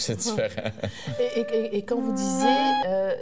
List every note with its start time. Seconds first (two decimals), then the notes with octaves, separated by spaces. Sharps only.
1.08 D5
1.89 C4
2.41 G#5